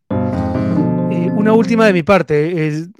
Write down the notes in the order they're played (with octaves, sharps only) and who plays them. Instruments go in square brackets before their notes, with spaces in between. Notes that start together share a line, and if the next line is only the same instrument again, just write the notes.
[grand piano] G2 B2 [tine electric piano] C5
[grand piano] F2 G#2
[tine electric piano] F3
[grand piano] G#2 C3
[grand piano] D#3 [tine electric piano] F3
[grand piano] B2 D3
[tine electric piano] C5
C4